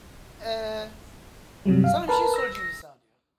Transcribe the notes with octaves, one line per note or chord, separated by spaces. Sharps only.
G2 C3 F#3 G3
F5
A#4 B4 A5
E6 A#6